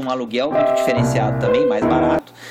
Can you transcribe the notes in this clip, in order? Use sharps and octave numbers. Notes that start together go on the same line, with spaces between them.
C4 G4 D#5 E5
C2 A#2
B4 C5
E2 D#3 D#4 E4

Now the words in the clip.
um aluguel muito diferenciado também, mais barato,